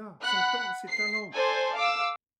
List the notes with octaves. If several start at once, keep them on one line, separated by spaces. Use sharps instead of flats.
F#5 B5 F#6
C7
A4 C5 D5 G#5
F5 D6 E6